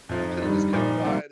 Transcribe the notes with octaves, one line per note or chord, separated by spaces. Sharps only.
F2 F3 D#4
G2 D#3 G3 D#4
A#2 F3 D#4
C3 D#3 G3 A#3